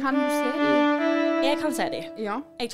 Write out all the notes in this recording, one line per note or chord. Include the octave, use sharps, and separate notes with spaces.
D4
D4
E4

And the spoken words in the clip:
Kan du se de? Jeg kan se de. Ja. Jeg